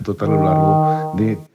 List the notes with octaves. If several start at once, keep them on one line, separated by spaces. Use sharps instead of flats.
D#3